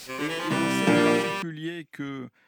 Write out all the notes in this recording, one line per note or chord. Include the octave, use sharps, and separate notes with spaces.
C3
D3
E3
F3
C2 G3
A#2 F3 A#3 D4
G3